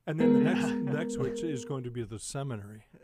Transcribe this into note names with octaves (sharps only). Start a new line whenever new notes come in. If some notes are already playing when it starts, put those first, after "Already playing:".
G#3 B3 A#4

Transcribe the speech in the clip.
And then the next next switch is going to be the seminary.